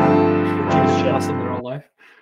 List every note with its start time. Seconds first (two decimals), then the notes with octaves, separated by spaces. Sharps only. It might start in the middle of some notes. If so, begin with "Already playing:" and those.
Already playing: G2 D3 F3 A3 C4 A5
0.66 G2 D3 F3 A3 C4